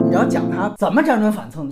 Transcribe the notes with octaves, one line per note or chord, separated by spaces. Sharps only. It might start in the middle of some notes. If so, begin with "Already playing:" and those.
Already playing: A#2 F3 A3 C4 E4